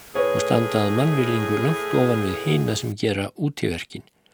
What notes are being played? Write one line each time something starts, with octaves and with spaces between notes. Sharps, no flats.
A2 G#4 B4 C#5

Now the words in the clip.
og standað mannvirðingu langt ofan við hýna sem gera útíverkin,